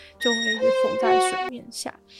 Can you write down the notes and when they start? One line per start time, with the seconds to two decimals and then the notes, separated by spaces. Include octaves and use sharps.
0.23 A#6
0.61 C5
1.02 F#4